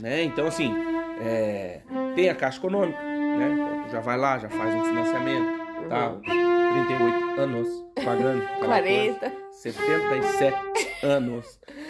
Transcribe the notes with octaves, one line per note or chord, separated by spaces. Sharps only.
E4
C4
D4
E4
F4
G4
G#4
G4